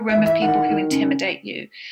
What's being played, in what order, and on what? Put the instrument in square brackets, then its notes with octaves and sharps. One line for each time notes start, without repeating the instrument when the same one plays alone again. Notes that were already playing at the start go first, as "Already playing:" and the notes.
[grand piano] E5
E3
E5
D#3 F#5
D#3
C#3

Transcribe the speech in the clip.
room of people who intimidate you.